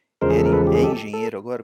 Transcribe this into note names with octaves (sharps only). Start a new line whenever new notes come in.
E2 C#3 F3 G#3 A#4 C5
G#4
A4
A#4
A4 B4
G4
G#4
G4 A4
A4